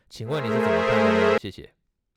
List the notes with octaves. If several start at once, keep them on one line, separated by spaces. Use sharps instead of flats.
A3 G#4 A#4 C5 E5